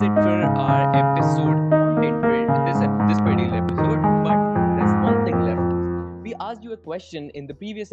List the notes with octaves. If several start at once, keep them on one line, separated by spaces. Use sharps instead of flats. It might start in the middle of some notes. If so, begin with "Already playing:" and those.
Already playing: G#2
D#4
C#3
C#3
C#3
D#3
D#3
D#4
A#3
A#3
C#3
G#2
G#2
F2
F2
D#3
G#3
G#3
F2
G#2
A#3
F2
F2